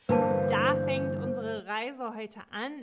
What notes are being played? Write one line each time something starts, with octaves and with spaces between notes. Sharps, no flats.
G2 D3 E3 A#3 B4 C5 A5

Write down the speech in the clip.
Da fängt unsere Reise heute an.